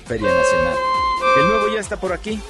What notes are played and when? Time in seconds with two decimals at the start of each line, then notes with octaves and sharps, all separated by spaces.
0.22 C5 C#5
0.77 C6
1.22 C5 D6